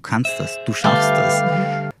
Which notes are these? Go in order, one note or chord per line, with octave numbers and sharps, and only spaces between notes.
G#4 C5 E5
D3 G3 A3 G4 B4 F5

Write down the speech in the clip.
kannst das, du schaffst das. Mhm.